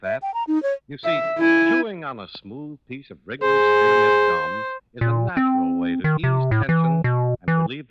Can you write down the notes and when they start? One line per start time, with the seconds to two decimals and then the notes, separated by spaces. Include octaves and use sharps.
0.04 E5
0.22 G5
0.34 A#5
0.47 D#4
0.63 C#5
1.04 E5
1.38 E4 G#5
3.42 G#4 C5
5.01 A#2
5.37 C4
6.04 D#3
6.23 C3
6.51 A2
6.69 E3
7.04 B2
7.48 E3